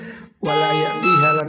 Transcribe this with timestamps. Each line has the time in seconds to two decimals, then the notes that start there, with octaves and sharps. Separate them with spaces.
0.46 G#4
1.03 E6